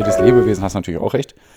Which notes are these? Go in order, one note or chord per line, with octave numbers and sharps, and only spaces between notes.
E5
C#5
F#4